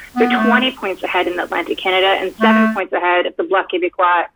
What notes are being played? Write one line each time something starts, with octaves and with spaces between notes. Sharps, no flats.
B3
B3
A3
A3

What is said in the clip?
They're 20 points ahead in Atlantic Canada and seven points ahead of the Bloc Québécois